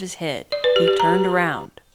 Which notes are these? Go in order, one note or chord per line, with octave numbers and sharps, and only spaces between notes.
D5
B4
G4
G4
A#5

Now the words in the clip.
his head. He turned around.